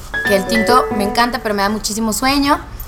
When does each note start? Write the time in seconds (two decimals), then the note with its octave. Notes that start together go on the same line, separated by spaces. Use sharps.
0.14 G#6
0.25 B3 A6
0.47 F#3
0.55 B6
0.69 A4
0.91 B3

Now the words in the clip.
que el tinto me encanta, pero me da muchísimo sueño.